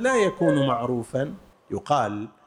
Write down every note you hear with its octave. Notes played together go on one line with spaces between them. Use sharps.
C6
C#5
C5
C#5
F5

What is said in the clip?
لا يكون معروفا. يقال